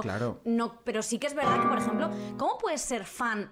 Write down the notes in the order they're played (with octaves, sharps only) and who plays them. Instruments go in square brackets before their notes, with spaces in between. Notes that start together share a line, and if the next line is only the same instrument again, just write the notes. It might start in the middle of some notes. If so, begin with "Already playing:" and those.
[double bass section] B2 G#3 [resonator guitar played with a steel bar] G3 A#3 F#4